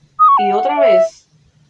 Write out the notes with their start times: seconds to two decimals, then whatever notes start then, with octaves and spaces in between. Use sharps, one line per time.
0.19 D#6
0.28 C#6
0.38 F#5
0.77 E5